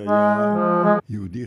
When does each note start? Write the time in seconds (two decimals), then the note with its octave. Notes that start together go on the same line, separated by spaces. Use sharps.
0.04 G#3
0.49 F3
0.84 G#3